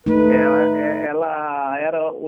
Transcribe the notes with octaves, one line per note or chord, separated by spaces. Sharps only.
A3 D#4 B4